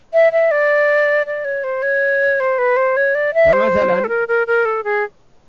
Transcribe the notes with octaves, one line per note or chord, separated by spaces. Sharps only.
E5
E5
D5
D5
C#5
C5
C#5
C5
B4
C5
C#5
D5
E5
C5
A4
A#4
A#4
A#4
A4
G#4